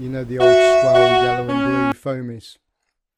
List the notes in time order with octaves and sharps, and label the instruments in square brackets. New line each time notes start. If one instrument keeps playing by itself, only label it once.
[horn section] F#4 [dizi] E5
[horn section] F#4
C#4